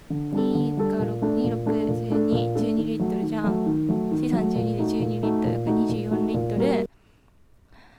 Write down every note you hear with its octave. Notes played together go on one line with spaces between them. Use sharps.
D3
G3 D4 A4
D3
G3 D4 A4
A#2
A3 D4 A4
A#2
A3 D4 A4
A#2
A3 D4 A4
A#2
A3 D4 A4
D#3
F#3 A3
D#3
F#3 A3
D#3
F#3 A3
D#3
F#3 A3
A#2
A3 D#4 F#4
A#2
A3 D#4 F#4
A#2
A3 D#4 F#4
A#2
A3 D#4 F#4
A#2
G3 A#3 F#4 A#4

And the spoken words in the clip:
?2 が6、2、6、12、12リットルじゃん。C312 で12リットルだから24リットル。